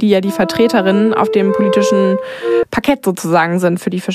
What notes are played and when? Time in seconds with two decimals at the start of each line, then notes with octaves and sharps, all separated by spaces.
0.24 E4
0.92 A4
1.46 C5
2.41 F4 A#4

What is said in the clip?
die ja die Vertreterinnen auf dem politischen Parkett sozusagen sind für die Fischerei.